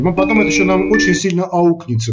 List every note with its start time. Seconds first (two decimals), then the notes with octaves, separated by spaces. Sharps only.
0.17 D4 D#7
0.29 C#7
0.36 A#4 D7
0.49 D#7
0.55 D4 D7
0.74 F#4
0.94 D4 A6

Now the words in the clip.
Но потом это еще нам очень сильно аукнется.